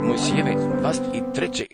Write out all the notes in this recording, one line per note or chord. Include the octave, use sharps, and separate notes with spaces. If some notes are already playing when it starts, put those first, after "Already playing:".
Already playing: D3 G3 B3
D3
G3
B3
C4